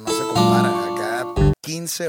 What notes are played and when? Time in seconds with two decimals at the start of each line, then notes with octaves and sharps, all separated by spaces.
0.07 E4 A4
0.36 A#2 F#3 G#3 D4 F4
0.75 C#6
1.36 G#1 D2 G2 D3